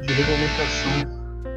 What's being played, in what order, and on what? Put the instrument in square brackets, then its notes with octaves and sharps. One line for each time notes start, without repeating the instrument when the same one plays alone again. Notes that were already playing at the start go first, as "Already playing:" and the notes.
[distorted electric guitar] A3 D4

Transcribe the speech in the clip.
de regulamentação